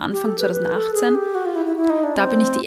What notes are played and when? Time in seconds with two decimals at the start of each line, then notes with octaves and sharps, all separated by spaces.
0.12 G4
0.25 A4
0.39 B4
0.53 B4
0.74 A4
0.94 G#4
1.15 G4
1.35 F#4
1.46 F4
1.55 E4
1.66 E4
1.76 E4
1.90 D#4
2.03 D4
2.16 C4